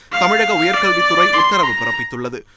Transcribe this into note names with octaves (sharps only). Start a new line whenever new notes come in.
F5
D5
C6
A#5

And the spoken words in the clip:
தமிழக உயர்கல்வித்துறை உத்தரவு பிறப்பித்துள்ளது.